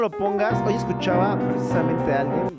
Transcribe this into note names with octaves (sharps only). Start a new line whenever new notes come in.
G#4
G4
F#4
C2 B2 G3 A#3 F4
D4
C2 B2 G3 A#3 D#4
B3
C2 B2 G3 A#3 C4
C4
B2 G3 A#3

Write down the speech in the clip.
lo pongas. Hoy escuchaba precisamente a alguien,